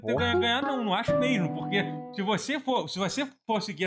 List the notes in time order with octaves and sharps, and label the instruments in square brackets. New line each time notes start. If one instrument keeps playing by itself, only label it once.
[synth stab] F#2 G#5 F6
C#4 G#4
[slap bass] D#3 G3 D4 [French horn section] B3 [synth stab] D5